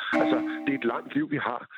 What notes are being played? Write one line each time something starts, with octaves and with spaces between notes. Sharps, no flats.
B3 D#4 D5 E5 G5